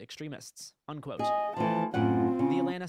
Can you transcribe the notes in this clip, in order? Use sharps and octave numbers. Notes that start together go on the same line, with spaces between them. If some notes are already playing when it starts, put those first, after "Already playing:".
G#4 D#5
E3 F3 A3 A5
F#2 A2 C4 F4 F#5
C#3